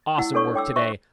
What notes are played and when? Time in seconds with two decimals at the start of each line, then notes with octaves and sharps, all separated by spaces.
0.18 E4 F#5 E6
0.34 D4 A4 C#5 C#6
0.54 C#5 G5 D6 E6
0.76 C5 E5 C#6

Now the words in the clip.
Awesome work today.